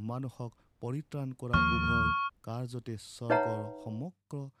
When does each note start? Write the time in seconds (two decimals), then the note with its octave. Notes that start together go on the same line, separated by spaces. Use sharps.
1.54 D#2 F3 A#3 C#6 F6
3.30 D#4 B4 C#5 E5 F#5 A#5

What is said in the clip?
মানুহক পৰিত্ৰাণ কৰা উভয় কাৰ্যতে স্বৰ্গৰ সমগ্ৰ